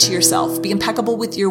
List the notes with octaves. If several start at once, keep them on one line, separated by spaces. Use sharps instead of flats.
B2 E3 D#4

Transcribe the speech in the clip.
to yourself. Be impeccable with your